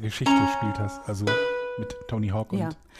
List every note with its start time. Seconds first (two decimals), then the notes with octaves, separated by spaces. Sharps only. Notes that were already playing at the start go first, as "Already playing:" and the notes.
0.26 C#4 A#5
1.27 B4